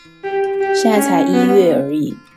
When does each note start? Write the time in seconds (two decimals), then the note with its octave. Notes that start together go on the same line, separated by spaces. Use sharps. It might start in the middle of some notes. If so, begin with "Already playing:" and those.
0.24 G4
0.61 G4
0.97 C#4
1.33 B3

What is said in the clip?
现在才一月而已，